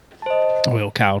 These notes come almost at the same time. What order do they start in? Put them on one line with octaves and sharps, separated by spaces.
A5 C5 D#5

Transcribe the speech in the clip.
well, Kyle